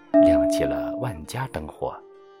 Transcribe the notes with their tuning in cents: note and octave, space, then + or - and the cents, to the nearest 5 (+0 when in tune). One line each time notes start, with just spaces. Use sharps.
D4 +0 E5 +0